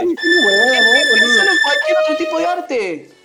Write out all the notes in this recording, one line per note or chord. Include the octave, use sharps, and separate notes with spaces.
A6
D#5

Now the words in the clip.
Es pensalo en cualquier otro tipo de arte.